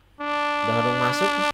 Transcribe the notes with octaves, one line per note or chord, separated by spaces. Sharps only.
D4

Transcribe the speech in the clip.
udah kadung masuk kan?